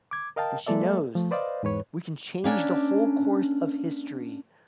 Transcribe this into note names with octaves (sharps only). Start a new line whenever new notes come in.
D6 G#6
A#4 D#5 F5 G5 A5
F#3 G#3 A#3 A4 D5 E5
F3 A3
B4 C5 D5 D#5 F5
E2 G#2 B4 C#5
A#3 C#4 D4